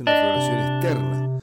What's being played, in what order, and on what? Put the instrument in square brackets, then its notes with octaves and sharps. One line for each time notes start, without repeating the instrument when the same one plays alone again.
[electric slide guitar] D4 [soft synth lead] D#5
[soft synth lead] C3